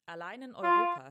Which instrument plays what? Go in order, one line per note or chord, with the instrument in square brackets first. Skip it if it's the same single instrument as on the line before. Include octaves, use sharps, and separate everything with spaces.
[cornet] F4